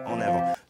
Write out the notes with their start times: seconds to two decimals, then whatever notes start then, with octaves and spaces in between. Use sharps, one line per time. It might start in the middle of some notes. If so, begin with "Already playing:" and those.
Already playing: C3
0.09 F3
0.19 C5
0.27 F3
0.38 G4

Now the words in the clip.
en avant.